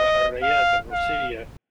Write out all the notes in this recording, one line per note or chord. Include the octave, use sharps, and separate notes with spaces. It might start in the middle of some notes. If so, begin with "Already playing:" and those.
Already playing: D#5
F5
F5